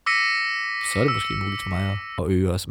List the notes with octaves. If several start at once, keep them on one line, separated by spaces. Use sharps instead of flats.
D6 E6 A#6 B6 C#7 D#7
E6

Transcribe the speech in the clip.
så er det måske muligt for mig at øge også.